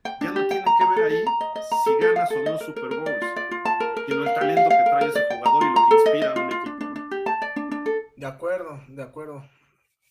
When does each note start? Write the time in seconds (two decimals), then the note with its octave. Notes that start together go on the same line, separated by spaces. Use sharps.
0.05 G5
0.21 D4
0.36 G4
0.51 G5
0.66 A#5
0.81 A#5
0.96 A4
1.10 A4
1.26 A#5
1.41 D#5
1.56 D#5
1.72 A#5
1.86 A4
2.01 A4
2.16 F5
2.30 A4
2.46 D#5
2.61 A#4
2.76 A#4
2.91 A#4
3.06 D5
3.22 F4
3.36 D5
3.51 F4
3.65 A5
3.80 A#4
3.97 A#4
4.11 A#4
4.26 F5
4.41 G4
4.57 F5
4.70 F5
4.86 A#4
5.01 A#4
5.15 D5
5.30 G5
5.46 A#5
5.61 F4
5.76 A#5
5.91 A4
6.06 D#5
6.22 D#5
6.36 F4
6.51 F4
6.66 D4
6.81 D4
6.96 D4
7.11 G4
7.26 A5
7.42 D5
7.56 D4
7.71 D4
7.86 A4